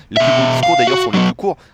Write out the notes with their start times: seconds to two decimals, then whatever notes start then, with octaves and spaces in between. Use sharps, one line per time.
0.17 B2 E5
0.63 F5
0.87 F#4
1.14 F#3 B3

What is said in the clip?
Les plus beaux discours, d'ailleurs, sont les plus courts.